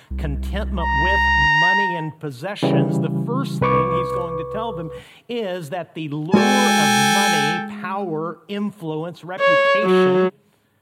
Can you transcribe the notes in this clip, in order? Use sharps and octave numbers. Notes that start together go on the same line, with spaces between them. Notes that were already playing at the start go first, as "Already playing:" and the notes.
C2
A#5
C#3 E3 G3
C2 B4 C#6 D6
G#3 F#4 A4 D5 G5 G#5
C#5
F#3